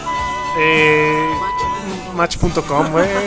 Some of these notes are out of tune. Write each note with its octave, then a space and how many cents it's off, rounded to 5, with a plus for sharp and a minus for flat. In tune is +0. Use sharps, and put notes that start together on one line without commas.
B5 +15
B5 +5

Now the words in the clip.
Eh, Match.com, güey,